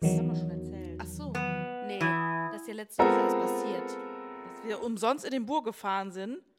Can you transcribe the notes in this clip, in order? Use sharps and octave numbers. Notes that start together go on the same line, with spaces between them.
E2 D#3 F#3
B3
E3 E5 G#5 D#6
G#3 B3 C4 F4 A4 A#4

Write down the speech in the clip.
Das haben wir schon erzählt. Ach so. Nee, das ist ja letzte Woche erst passiert. Dass wir umsonst in den Bur gefahren sind.